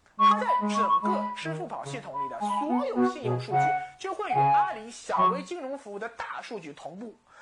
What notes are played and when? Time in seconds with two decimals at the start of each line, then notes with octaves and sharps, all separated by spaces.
0.19 G#3 C#6
0.47 B5
0.61 G#3
0.75 C#6
0.82 B5
0.89 C#6
1.03 G#3 B5
1.44 D#3
1.85 C#3
2.14 B5
2.40 G#3 G#5
2.49 B5
2.56 G#5
2.69 B3 F#5
2.96 B3 F#4
3.24 B2 G#4
3.51 C#3 F#5
4.30 F#5
4.35 C#3 G#5
5.13 B5
5.18 F#3 C#6